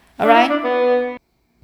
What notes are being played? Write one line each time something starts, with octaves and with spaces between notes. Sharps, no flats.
D4
E4
D4
B3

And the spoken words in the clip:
All right